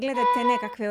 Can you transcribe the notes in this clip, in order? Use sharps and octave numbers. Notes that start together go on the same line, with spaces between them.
B4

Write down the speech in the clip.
glede te nekakve